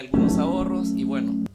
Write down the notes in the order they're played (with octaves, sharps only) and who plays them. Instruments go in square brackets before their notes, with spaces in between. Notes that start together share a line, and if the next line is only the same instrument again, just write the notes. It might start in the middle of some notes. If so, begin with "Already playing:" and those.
[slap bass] F#3 A3 C#4